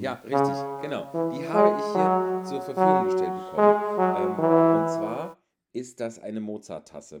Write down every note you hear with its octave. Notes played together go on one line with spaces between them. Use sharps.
C#3
E3
G#3
F#3
F#3
G#3
F#3
E3